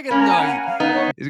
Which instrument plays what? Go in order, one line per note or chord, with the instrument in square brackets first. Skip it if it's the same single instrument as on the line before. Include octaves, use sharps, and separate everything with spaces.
[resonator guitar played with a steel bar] A#3 C#4 [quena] B5
[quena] A#5
G#5
F#5
F5
[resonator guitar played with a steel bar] B3 D#4
[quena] C#5